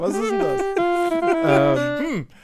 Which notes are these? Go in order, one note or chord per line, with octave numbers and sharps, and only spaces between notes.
G4
A4
G4
F4
E4
F4
E4
D4